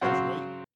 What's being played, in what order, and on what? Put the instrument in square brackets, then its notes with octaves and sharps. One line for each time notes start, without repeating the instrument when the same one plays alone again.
[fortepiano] C#3 F#3 C4 F#4 C5